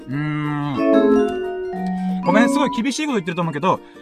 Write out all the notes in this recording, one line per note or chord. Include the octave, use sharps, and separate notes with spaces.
C#4 E4 A4 C#5 E5
A3 C4 G#4 E6
F#4 F5
F#3
B3 C#4 C#5
B5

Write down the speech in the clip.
うーん。ごめん、すごい厳しいこと言ってると思うけど、